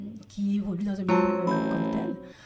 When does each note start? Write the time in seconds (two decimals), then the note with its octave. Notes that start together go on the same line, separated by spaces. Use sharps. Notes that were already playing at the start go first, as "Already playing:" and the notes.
1.08 F#3 G#3 C4 F4 A5
1.47 A1 B5 G6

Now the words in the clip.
qui évoluent dans un milieu comme tel.